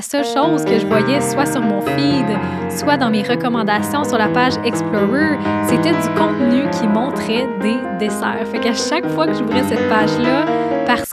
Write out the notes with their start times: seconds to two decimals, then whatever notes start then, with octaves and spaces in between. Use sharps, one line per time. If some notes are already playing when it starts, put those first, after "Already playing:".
0.18 A#3
0.42 D#3
0.66 G3
0.91 C3
1.14 A#3
1.38 D#3
1.62 A#3
1.86 C#3
2.10 F3
2.34 F#2
2.58 A#3
2.82 C#3
3.05 B3
3.29 E3
3.53 G3
3.77 G#2
4.02 B3
4.25 E3
4.49 G#2
4.73 E3
4.97 G3
5.21 G#2
5.45 G#2
5.69 E3
5.93 E4
6.17 G#3
6.40 C#4
6.64 F3
6.89 E4
7.13 G#3
7.36 A#4
7.61 C4
7.84 F4
8.07 G#3
8.32 A#4
8.56 C4
8.79 B3
9.03 D#3
9.27 G#3
9.51 G2
9.76 B3
10.00 D#3
10.24 E4
10.47 A#3
10.71 C#4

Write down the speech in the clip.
seule chose que je voyais soit sur mon feed, soit dans mes recommandations sur la page Explorer, c'était du contenu qui montrait des desserts. Fait qu'à chaque fois que j'ouvrais cette page-là, parce